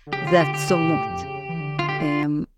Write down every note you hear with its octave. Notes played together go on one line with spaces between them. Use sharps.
D3
C#3 G4
F4
D3 G4
G4
C#3 G4
A#2
A2
F2
C#3
E3
D3
F4
G4
F4